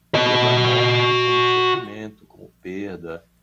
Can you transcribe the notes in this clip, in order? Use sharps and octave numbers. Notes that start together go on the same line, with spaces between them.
F#4 D#5